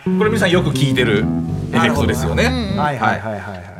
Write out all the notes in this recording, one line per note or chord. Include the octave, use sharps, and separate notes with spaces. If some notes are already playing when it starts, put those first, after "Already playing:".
F#3
G#1
C2
C3
D2
E2
G1
A#3
F2
D#2
A1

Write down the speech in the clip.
これ皆さんよく聞いてるエフェクトですよね、はいはいはいはいはい。